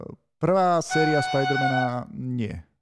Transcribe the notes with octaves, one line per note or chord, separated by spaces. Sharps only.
F#5